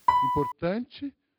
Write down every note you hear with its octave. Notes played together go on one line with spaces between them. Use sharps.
B5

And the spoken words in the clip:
importante,